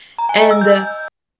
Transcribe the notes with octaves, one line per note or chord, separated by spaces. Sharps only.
A#5
G#5
D#5
E6
G6